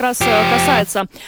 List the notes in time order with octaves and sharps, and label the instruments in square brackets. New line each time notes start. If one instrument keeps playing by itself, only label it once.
[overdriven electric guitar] F3 G4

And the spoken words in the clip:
раз э, касается